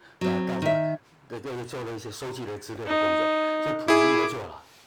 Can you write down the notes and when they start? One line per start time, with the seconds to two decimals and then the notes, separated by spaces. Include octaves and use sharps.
0.21 F#3 C4
0.62 D#3 E5
2.86 D#4
3.88 E4 G#4 D6